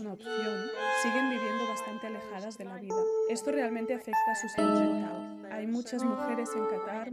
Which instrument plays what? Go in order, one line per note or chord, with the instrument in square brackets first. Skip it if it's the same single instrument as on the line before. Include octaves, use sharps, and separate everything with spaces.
[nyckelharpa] A4 F#5
C5 G#5
C5
[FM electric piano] A4
A5
G#3 D#4 E5
[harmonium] C4
D4
A4